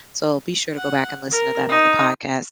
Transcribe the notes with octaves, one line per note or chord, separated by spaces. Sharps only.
F#5
A#4
D#4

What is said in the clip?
So be sure to go back and listen to that on the podcast.